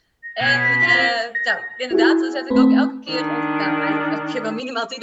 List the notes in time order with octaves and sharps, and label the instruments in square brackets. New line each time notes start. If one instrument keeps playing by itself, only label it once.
[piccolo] A#6
[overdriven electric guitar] B2 [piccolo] G#6
[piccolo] B6
[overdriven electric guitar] F4 [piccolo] B6
[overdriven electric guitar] C4
[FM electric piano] A#6
E4 F#4 G#4
A3 C4 B4
[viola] D#3 D4